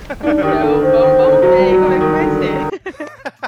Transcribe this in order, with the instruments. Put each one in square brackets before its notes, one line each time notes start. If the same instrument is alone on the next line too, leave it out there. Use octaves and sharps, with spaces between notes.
[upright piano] D4 [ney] D#4
[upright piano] D#3 [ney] G4
[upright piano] D3 [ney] A4
[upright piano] D#3 [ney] C5
[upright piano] D#3
D3
F#3
G3
F#3
D#3
[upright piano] D#3 [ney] A#4
[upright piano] D3